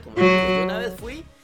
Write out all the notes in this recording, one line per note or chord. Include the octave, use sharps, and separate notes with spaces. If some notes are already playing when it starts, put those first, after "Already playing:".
F#3